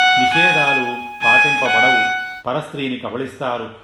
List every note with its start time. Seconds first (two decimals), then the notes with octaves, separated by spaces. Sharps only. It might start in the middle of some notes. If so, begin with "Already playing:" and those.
Already playing: F#5
0.34 G#5
1.23 G#5
1.67 F#5